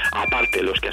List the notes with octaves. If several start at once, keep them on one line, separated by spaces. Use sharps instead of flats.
G#6
C6
D7